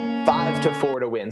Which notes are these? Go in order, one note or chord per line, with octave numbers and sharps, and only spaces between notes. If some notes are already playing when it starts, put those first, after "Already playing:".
Already playing: A#3 C#4
D3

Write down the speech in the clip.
five to four to win.